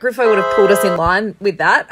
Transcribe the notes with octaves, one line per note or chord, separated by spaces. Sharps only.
G#4 C5 E5 B5